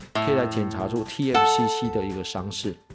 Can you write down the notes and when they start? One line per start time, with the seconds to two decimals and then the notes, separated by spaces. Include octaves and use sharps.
0.15 A2
1.34 A4 F#5 A5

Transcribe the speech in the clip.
可以来检查出 TFCC 的一个伤势。